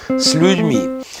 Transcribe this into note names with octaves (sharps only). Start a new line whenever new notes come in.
C4
C4
C4
A3
C4